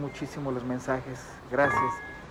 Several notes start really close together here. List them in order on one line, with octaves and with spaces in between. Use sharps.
G#6 D6 C7 A#5 C#6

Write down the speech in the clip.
muchísimos los mensajes. Gracias,